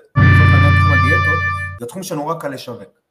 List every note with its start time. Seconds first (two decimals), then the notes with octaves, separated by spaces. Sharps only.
0.17 F#2 B2 D3 D5